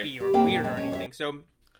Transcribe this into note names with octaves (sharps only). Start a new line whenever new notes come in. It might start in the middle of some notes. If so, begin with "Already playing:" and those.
G4
A#3 C4 A4 B4 F5 G5
A#2 D3
G#3 A3
C#4
C#5 E5